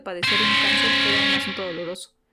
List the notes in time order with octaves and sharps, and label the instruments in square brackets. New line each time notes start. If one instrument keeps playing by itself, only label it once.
[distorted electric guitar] C#4 C5